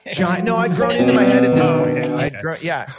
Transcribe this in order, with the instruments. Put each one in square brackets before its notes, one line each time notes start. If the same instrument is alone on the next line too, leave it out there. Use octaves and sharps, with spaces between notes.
[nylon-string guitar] F3 F#3
C#5 G#5
[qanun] B2 [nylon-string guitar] C4
[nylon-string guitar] D#3 D4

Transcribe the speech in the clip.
Yeah. Giant, no, I'd grown into my head at this Oh, point. okay, okay. I'd grown, yeah.